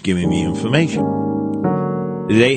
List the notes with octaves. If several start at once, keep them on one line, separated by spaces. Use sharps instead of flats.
G#2 D#3 G3 A#3 C#4
G#2 D#3 G3 A#3 C#4
D3 F#3 A#3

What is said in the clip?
giving me information. They